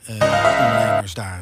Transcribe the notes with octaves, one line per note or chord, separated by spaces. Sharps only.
C#2 D#5
F5
E5